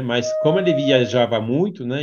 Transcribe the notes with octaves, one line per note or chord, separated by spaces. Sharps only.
D#5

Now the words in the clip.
Mas como ele viajava muito, né?